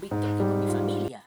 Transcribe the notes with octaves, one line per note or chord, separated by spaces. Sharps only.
G#2
G3
F4